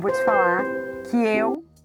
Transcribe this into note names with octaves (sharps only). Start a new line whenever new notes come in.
C5
C5
B4
C4 E4 G4 C5
C4 E4 G4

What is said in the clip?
vou te falar que eu